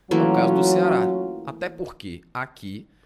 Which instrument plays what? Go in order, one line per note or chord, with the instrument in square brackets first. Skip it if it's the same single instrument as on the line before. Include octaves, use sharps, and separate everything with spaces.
[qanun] E3 A3 A#3 [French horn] F#3 [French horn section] C#4 F4 F#4